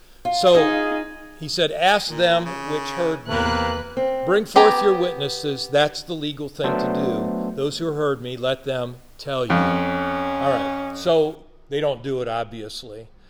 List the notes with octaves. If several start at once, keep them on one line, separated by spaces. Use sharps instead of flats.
F4
D#4 F4 G#4 D#5 G#5
A#2
C#3
E2 C3 A#3 B4 F#6
C4
B3 G4 G5 G#5 A#5
F#3 A3 B3 D4 A4 C5
F2 C#4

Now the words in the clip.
So he said, Ask them which heard me. Bring forth your witnesses. That's the legal thing to do. Those who heard me, let them tell you. All right. So they don't do it, obviously.